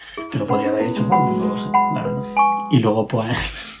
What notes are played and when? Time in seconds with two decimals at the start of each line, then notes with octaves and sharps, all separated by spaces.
0.17 E4 G#4
0.33 C#4
0.49 C#4 B4 F#5 B5
0.64 C#4
0.80 B3 E4
0.96 G#3
1.12 F#3 B4 F#5 B5
1.27 F#3
1.43 G#3 B4
1.74 F#5 B5
2.05 B4
2.37 G#5 C#6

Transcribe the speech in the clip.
Que lo podría haber hecho, pues no lo sé, la verdad. Y luego, pues,